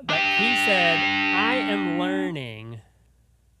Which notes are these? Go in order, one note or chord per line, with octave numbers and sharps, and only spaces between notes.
D4 G5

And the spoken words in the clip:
but he said, I am learning